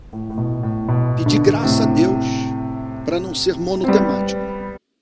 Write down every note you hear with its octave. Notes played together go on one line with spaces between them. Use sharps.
A2
A2
B2
A2
B2
B2 D3
A2 C3
C4
G3 B3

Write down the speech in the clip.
pedi graça a Deus para não ser monotemático.